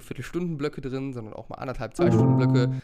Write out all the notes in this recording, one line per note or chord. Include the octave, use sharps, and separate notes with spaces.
F3
A#2
A2
C3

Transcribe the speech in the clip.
Viertelstundenblöcke drin, sondern auch mal anderthalb, zwei Stunden Blöcke.